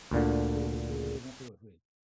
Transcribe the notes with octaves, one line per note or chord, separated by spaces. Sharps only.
D2 A#2 D3